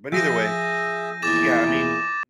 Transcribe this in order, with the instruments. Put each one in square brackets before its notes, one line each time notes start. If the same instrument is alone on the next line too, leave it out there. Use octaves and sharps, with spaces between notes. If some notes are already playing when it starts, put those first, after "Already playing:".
[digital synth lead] F3 [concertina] G#4 E5 [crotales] G6 A#6 D#7
[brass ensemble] E2 A#2 E4 [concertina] G#4 [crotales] D6 A6 E7